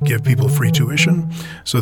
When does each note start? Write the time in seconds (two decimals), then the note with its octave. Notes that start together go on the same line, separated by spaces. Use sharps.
0.01 D3
0.26 C3
0.37 C3
0.50 D3
0.64 E3
0.75 D3
0.98 E3